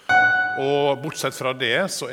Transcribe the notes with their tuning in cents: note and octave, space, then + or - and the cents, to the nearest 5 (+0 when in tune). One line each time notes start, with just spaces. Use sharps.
F#5 +0